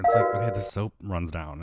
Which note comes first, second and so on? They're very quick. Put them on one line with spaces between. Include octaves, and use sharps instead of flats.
F5 A#4 D5 B4 F#4